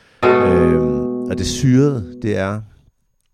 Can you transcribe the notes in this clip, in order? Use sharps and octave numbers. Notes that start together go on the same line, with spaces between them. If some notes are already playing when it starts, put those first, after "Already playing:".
B2 G#3 A3 A4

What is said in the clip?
Øh, og det syrede, det er,